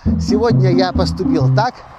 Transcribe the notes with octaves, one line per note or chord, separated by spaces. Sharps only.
E2 G#3 A#3
A#3 C4
C3 A#3 C4
A#3 C4
E2 B3 C#4
C4 D4
C3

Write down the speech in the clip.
сегодня я поступил так